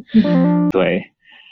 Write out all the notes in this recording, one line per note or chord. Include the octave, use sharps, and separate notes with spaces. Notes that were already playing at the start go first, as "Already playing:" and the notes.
F3 D4
C4
D4